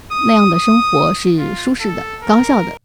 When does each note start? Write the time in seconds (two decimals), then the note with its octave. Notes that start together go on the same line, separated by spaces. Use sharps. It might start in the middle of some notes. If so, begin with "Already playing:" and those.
0.11 D#6
0.54 D#6
1.38 F4
1.80 A4
2.23 A#4